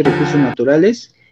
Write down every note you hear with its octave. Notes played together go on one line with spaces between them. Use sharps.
D#2 D3 F3